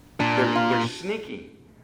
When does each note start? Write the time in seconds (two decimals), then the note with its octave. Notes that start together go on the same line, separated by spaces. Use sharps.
0.20 A#2 D4
0.55 F4